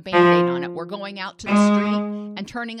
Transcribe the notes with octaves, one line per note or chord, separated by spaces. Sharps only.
F3
G#3